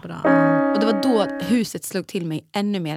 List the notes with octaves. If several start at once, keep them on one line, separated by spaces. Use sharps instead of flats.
C#4 D#4